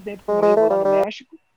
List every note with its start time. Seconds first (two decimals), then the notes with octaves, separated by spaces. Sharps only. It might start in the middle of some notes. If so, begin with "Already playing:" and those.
0.28 G#3
0.42 G#3
0.57 A3
0.70 G3
0.85 G3